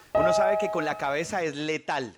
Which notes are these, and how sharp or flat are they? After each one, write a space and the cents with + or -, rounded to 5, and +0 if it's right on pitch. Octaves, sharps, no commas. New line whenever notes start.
D#5 +35 G#5 +0